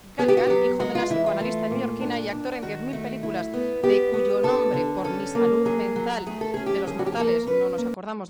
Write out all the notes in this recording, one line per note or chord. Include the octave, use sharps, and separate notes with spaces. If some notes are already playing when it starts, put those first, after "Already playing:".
B3 G#4
G4
F#4
F#3 G4
G#3 F#4
F4
E3 E4
F4
A3
A#2
D4
D4
D#3 F#4
A3
E4
B3
B3 G4
B3
D3 A4
D3
C#4 A4
A#3
F#3 G#4
F#3
A3 G#4
A4
C#4 G#4
G4
F3 G#4
F#4
G4
G#4
A#3 A4
A#4
C#4 B4
A#3